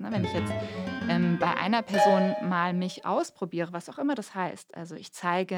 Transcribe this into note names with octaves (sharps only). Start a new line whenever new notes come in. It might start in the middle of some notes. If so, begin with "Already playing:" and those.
D#5
A4
G#2
E5
A4
F#3
C4
A#3
F3
C5
D5 D#5 G#5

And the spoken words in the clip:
Ne? Wenn ich Mhm. jetzt ähm, bei einer Person mal mich ausprobiere, was auch immer das heißt, also ich zeige